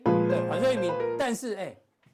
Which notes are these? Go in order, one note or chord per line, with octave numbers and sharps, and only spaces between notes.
A#2 F3 G#3 B4
C5
C5
C5
B4
A#4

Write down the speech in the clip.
对，还税于民。但是哎，